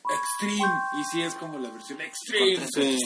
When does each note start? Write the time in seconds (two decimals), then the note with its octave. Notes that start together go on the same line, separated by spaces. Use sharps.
0.05 B5 C#6 G#6
0.59 G5 C6 C#6 G6